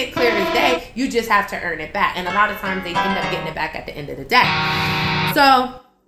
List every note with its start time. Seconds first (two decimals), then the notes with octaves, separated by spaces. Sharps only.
0.17 E4 F4
2.26 A4 C#5
2.65 C#4 G#4
2.94 F3 G3 B3 E4 G4 G#5
3.10 C5
3.22 D#3 F#3 G#4 A#5
4.44 D#3 F#3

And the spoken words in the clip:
it clear as day. You just have to earn it back. And a lot of times they end up getting it back at the end of the day. So